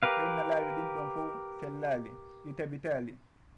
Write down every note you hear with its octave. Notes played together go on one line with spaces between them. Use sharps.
G4 A#4 B4 F5